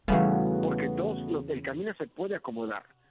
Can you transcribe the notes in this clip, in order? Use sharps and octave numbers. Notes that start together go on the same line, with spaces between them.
E2 C#3 G3 A3 B3 F4 F#4